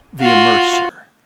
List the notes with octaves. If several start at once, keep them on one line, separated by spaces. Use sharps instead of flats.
F4 F#4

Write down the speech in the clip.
the immerser.